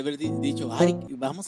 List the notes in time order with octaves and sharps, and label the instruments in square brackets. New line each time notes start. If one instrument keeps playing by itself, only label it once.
[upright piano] A2 E3 B3 E4
[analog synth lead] F3